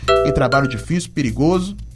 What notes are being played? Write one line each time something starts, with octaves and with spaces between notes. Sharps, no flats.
G4 B4 E5 E6
F6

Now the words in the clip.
em trabalho difícil, perigoso,